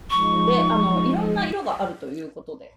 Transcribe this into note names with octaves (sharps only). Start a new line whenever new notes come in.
F3 G#3 D#4 C#6